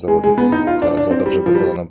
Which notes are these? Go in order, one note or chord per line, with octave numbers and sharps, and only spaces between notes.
G#3
G#3
B3
D#4
F4
D4
D4
C4
G3
F3
G3